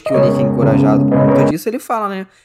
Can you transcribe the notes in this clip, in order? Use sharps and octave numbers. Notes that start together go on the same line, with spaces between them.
D#5
C#3 G#3 B3 A#4 C#5
C#3 G#3 B3
C#3 G#3 B3 B4 D#5
A#4 C#5